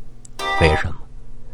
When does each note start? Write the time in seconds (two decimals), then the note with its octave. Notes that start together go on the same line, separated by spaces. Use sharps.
0.39 A#3 C4 D#4 G4
0.56 D#4 E4 D#5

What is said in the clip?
为什么？